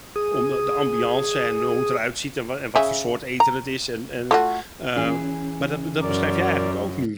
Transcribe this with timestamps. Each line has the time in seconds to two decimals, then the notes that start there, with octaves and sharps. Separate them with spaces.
0.16 G#4 D#6
2.75 C#3 E5 G#5
3.40 A#5
4.31 A3 F4 F#4
4.97 E3 C#4 G#4
6.02 F#2 A#4 D5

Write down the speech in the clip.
om de, de ambiance en hoe het eruit ziet en wat, en wat voor soort eten het is. En, en, eh, maar dat, dat beschrijf jij eigenlijk ook nu.